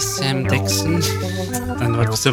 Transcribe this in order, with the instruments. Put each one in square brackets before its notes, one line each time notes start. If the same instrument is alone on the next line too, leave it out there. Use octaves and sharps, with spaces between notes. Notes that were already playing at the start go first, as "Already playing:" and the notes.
Already playing: [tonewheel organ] G4
F#3
[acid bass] G2 [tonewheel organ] G3
[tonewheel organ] D4
A4
F#3
B3
D4
[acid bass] A2 [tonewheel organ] A3